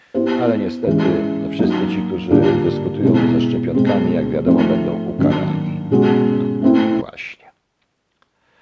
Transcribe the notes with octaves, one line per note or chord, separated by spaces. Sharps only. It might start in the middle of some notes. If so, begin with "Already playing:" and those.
B3 E4 G4 C5
E3 G#3 C#4
F#3 A#3 D#4
D3 G3 A#3 D4 F4
B2 G#3 C4 E4
B2 G#3 C4
F3 A3 C4 D#4
D#3 F#3 A#3 D4
B2 G#3 C#4 F#4
A3 C4 E4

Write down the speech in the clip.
Ale niestety no, wszyscy ci, którzy dyskutują ze szczepionkami, jak wiadomo, będą ukarani. No właśnie.